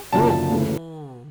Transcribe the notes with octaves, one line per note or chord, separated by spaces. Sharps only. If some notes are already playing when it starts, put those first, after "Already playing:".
F#1 F#2 D3 F3 A5
D2 C#3 E3 A3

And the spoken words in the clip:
어 어.